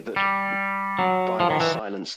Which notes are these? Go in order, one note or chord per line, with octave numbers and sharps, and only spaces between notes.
G3
F#3
F3
D#3
E3